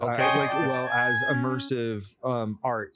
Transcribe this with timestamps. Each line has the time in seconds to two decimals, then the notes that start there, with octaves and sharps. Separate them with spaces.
0.17 C#5 D#5 G5 G#5 C6 D#6
0.48 D5 G5 A5
0.86 G#5 G#6
1.27 C#4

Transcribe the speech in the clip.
Okay. Uh, like well as immersive um, art.